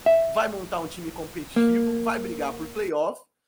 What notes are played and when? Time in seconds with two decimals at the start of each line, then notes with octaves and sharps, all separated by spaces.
0.06 E5
1.56 A#3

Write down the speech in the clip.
vai montar um time competitivo, vai brigar por playoff,